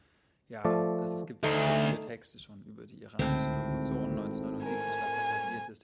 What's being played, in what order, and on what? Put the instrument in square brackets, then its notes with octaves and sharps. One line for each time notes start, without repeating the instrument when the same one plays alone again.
[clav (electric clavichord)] F3 A3 D5
[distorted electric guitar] D2 [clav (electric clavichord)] A3 D#4
[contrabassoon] G#1 [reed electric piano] C#2 D3 [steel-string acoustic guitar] A2 C4
[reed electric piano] A#4 [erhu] G#5